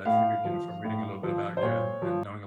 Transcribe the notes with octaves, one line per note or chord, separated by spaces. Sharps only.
A2 F5
F3
A2
F3
C5
A#2 C#5
F3